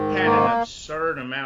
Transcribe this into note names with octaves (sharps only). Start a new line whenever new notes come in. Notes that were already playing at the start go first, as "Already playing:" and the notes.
Already playing: G#2 D#3
A#3